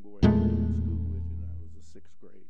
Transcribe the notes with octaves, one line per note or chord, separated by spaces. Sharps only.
E2 A#2 G#3 A3